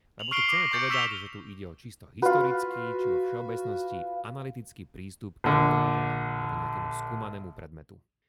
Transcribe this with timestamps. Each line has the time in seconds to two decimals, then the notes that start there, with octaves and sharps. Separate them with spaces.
0.19 F7 F#7
0.31 C#6 F6 C7 D7 F7 G7
0.49 D6 A#6
0.71 C#6 D6 G6 A6 C#7 D7
0.89 C#6 E6 B6 E7 F7 G7
2.22 F4 F#4 B4
5.44 A#1 D3